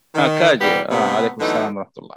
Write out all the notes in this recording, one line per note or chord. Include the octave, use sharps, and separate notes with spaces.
D#3
G#2 B2 E3 G3 B3 G4
C3 A3 B3
D3 E3 F#3 A3 B3 D#4